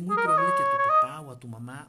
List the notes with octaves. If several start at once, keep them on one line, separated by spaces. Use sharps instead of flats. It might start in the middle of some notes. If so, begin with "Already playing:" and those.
G#4
A#4
D#5
C#5
C#5
D#5